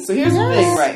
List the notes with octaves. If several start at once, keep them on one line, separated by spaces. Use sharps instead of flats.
A2 E3 F4
F4